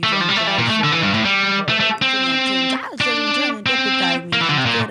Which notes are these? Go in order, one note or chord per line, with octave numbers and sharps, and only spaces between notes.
A3
G3
F3
G3
A3
G3
A#2
A3
D3
E3
G2
A2
G3
A3
A3
C4
D4
C4
A#3
E3
D3
C3
A#2